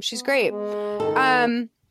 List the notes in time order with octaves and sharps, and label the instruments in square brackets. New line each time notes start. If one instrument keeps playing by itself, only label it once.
[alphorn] B3
G#3
[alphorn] D#3 [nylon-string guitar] A4